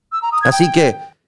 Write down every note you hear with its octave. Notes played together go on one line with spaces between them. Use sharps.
E6
A#5
D#6
G#6
G5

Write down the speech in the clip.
Así que,